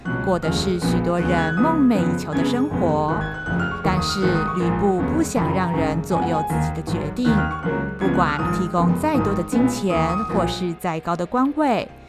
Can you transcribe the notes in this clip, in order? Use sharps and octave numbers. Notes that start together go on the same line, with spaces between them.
C#2 B2 F#3 F#6
F1 D#2 C#3 F3 G#3 F6
A#1 A#2 F3 G#3 B3
D#2 C#3 G#3 B3 F#6
F#6
G#6
F#6
C#2 C#3 F3 B3 D#6
F2 C#3 F3 B3 F#6
F#2 C#3 G#3 B3 G#6
F1 F2 C#3 G#3 B3
G#1 G#2 D#3 F#6
G#6
F#6
F1 F2 C#3 F3 F#6
F6
C#6
F1 D#2 D#3 C#6
D#6
F6
G#1 G#2 D#3 A#3 F#6
D#6
C#6
A#1 G#2 F3 A#3
F1 D#2 C#3 F#3 B3
F#1 F2 C#3 F3 B5
A#5
A#5
G#1 F#2 C#3
F2 F3 G#3 B3 G#5
F#5
G#5
D#2 D#3 A#3
G#1 G#2 F#3
D#2 D#3 A#3 F#6
F6
C#6
C#2 C#3 F#3 A#3 F#6
C#2 C#3 F3 B3 G#6
F#6
F6
G#1 G#2 F3 G#3 D#6
F#1 F2 F3 G#3 B3
G#1 G#2 D#3 D#6
B1 A#2 G#3 B3
D#2 D#3 A#3 D#6
C#6
D#6
A#1 A#2 F#3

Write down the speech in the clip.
过的是许多人梦寐以求的生活。但是吕布不想让人左右自己的决定，不管提供再多的金钱或是再高的官位，